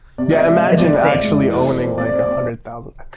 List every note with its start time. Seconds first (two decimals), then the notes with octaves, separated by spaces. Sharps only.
0.18 C3 D5
0.33 F3 E5
0.48 G#3 E5
0.63 G#3 D#5
0.78 C3 D5
0.93 F3
1.08 F2
1.23 G#3
1.38 E3
1.53 A3
1.68 C4
1.83 C4
1.98 C4 D5
2.12 C4
2.28 C4